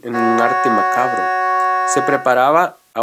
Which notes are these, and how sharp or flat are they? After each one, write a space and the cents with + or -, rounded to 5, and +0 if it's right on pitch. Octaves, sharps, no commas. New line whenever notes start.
F#4 +0 C#5 +0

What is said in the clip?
en un arte macabro. Se preparaba a